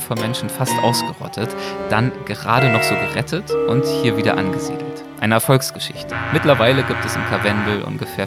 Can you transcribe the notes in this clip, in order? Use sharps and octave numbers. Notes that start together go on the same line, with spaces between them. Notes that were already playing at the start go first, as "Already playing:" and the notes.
C#3 F3
A#2 E3 A#5
C#3 G3
G#3 E4 F#4 A#4 E5 F5 E7
C#4 D#4 A#4 D6
F#2 A#2